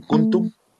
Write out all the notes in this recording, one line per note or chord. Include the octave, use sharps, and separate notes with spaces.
A3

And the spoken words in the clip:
كنتم